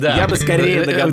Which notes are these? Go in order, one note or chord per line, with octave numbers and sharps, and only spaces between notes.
F#2
B2
D#3
C3
D3